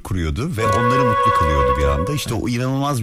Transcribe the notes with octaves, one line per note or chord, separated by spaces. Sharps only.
B4 C#5 C#6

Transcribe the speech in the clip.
kuruyordu ve onları mutlu kılıyordu bir anda. İşte o inanılmaz